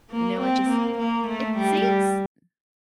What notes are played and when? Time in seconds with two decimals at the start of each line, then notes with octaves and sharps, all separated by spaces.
0.11 A#3
0.41 C4
0.70 A#3
0.99 A#3
1.28 A3
1.58 G3